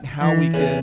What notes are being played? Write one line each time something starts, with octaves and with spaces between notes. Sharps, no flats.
E3
E2 C#3 E3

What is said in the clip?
and how we can